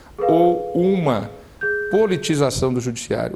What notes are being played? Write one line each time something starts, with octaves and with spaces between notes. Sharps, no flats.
G#4 A4 B4 F5
G#4 G6